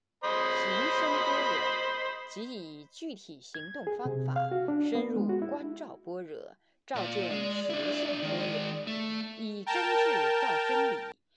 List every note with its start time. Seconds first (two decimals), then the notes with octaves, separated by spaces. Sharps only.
0.24 C5 D#5 B5
3.54 G#6
3.87 G#4
4.05 C3
4.36 F5
4.51 F#4
4.68 D4
4.95 B3
5.16 G#3
5.29 F#4
5.42 E4
6.95 A#2 D5
7.31 G#3
7.70 D4 E4
8.22 D#3 G#3
8.87 A3
9.66 A#4 G5 A5